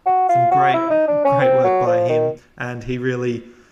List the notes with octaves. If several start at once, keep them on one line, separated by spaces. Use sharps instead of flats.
F#4
F4
F#4
E4
D#4
D4
C#4
C4
F#3
F3
D#3